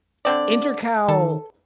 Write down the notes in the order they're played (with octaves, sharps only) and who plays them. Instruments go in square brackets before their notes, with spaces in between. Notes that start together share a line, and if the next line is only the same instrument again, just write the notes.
[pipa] D3 C4 D5
[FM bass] D#3 [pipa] A4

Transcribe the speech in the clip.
Intercal,